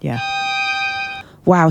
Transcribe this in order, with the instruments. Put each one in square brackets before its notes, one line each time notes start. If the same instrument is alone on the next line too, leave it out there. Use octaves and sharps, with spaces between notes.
[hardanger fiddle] G5 D#6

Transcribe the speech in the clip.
Yeah. Wow.